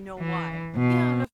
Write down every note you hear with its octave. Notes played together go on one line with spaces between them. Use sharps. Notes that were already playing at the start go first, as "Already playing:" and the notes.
E3
B2